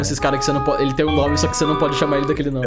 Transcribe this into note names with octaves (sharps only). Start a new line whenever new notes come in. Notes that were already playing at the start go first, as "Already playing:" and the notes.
G#4
E2 D#3 G5 C#6
F2 B3 D#5
G4 D6